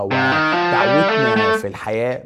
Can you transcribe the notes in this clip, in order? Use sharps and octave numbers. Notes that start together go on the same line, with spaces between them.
C3
D#3
F3
G3
A3
A3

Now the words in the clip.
ودعوتنا في الحياة